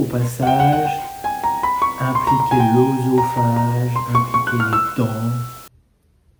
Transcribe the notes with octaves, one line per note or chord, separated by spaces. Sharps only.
F#5
G5
F#5
F#5
G5
G#5
A#5
B5
C#6
C6
A#5
A#5
G#5
G5
A#5
A#5
A#5
C6
C#6
C#6
F#6
F6
E6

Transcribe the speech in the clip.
Au passage, impliquez l'osophage, impliquez les dents.